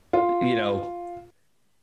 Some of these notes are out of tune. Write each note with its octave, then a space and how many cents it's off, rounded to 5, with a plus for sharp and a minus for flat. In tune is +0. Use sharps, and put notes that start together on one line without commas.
F4 +0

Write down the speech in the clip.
you know,